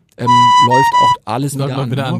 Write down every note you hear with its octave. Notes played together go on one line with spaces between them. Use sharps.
B5
A#5
B5